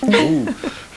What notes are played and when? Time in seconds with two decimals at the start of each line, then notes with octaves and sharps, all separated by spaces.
0.03 C4
0.08 G#3
0.13 A#4
0.19 D#4